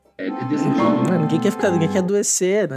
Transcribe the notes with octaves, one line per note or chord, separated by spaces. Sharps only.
B3 C4 A4
B2 A3 D5 A#5 C#6
G2 G#4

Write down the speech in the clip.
É, é ninguém quer ficar, ninguém quer adoecer, né?